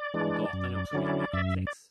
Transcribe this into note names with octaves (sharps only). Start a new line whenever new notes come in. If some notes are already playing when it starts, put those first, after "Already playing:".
Already playing: D5
E3 G#3 D4
F#2
D3 F#3 C#4 E4
F#2 E5
D5